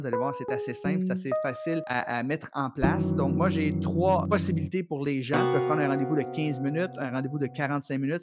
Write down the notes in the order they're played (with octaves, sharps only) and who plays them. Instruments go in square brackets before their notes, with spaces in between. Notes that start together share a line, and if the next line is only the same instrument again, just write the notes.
[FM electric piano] B4
G#4
F#3
D#5
[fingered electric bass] F#2 D#3 E3 F#3
[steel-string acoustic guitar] C3 B3 F#4 A#4 F5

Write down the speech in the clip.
Vous allez voir, c'est assez simple, c'est assez facile à, mettre en place. Donc, moi, j'ai trois possibilités pour les gens. Ils peuvent prendre un rendez-vous de 15 minutes, un rendez-vous de 45 minutes.